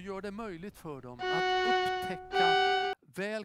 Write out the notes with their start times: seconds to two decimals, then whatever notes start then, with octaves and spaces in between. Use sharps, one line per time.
1.21 F#4 F#5
2.32 G4 F#5